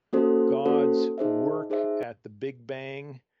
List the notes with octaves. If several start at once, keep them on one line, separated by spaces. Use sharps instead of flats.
A#3 C#4 F#4 A4 C5
A#3 C#4 F#4 A4 C5
D#4 G#4 C5 E5
D#4 G#4 C5 E5